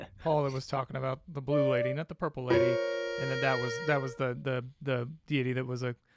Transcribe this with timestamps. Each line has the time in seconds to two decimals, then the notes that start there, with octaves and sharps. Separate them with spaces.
1.49 D5
2.50 F4 A#4 C5 C#5